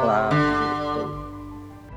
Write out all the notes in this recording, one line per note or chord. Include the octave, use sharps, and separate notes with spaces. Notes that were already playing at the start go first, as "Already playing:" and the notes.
Already playing: C3
D3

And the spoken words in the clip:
lah gitu.